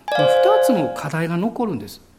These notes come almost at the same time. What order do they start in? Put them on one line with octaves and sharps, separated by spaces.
G#5 D5 F5 C5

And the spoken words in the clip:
2つの課題が残るんです。